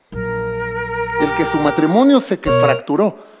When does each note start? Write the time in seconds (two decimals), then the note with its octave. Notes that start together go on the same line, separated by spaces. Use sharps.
0.12 A#1 F#3 A#4
1.18 G4
2.47 B2 A#4 C#5